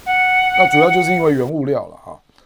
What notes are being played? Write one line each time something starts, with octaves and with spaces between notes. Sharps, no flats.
F#5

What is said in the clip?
那主要就是因为原物料了哈。